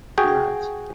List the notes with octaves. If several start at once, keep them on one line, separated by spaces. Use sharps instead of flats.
F#4 G#4 G5